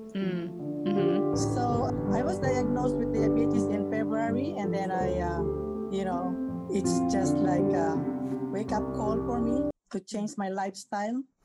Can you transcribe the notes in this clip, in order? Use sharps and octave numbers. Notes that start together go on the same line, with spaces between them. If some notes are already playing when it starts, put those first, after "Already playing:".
Already playing: A3
F3
D3
F4
D3 G4
A1
G1
G2
G1
G1
D3 G4
G2
D3
G2
F3 A4
C5
D2 A4
A3 G4
A3
C4
F2
F2 F4
D3
G3
C3
C3
C2
F2 G4
D4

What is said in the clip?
Mm. Mm-hmm. So I was diagnosed with diabetes in February, and then I, uh, you know, it's just like a wake up call for me to change my lifestyle.